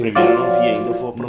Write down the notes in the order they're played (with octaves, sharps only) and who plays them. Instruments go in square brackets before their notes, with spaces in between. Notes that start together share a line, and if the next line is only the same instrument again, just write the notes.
[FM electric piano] F3 F#3 F4 D5